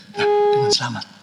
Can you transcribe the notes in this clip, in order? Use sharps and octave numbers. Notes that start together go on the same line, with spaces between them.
G#4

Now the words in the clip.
Nah, dengan selamat.